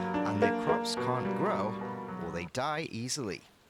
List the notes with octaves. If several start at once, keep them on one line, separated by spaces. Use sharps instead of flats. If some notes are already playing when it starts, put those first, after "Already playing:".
Already playing: G2 F#3 A#3
D4
A#3
A#3
B2
G3
G3
B2
F#3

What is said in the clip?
and their crops can't grow or they die easily.